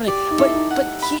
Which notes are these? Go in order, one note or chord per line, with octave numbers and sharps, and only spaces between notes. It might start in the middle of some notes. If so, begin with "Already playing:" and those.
G4 D5
D#4
E4 A4
D#4
F#5
B5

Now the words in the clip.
And I, but but he